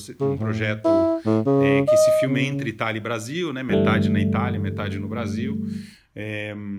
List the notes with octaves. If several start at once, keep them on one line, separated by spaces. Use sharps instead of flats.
C#3
A2
E4
A2
C#3
D#5
C#3
G2 D3 E3 G3 A3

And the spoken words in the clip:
um projeto é, que se filma entre Itália e Brasil, né? Metade na Itália, metade no Brasil. É,